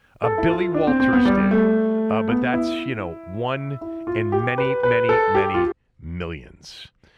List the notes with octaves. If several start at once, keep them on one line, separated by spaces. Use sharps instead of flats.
A4
E4
F4
D4
C4
C4
B3
G3
A3
B3
E4
E4
F4
G4
B4
B4
A4
G4
F4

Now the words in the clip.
Uh, Billy Walters did, uh, but that's, you know, one in many, many, many millions.